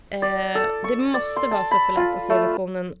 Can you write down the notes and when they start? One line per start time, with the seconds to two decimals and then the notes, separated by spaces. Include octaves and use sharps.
0.22 D5
0.55 A4
0.84 C#6
1.14 D5
1.36 C6
1.51 A5
1.71 B5
1.97 F4
2.30 A3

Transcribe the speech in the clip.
eh, det måste vara superlätt att se visionen